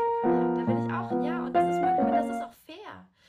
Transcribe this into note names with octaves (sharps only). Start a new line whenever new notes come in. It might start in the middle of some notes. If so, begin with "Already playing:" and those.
Already playing: A#4
F3 B3
A#2
F3 B3
F3 F5
F#5
A#3 C#4
F5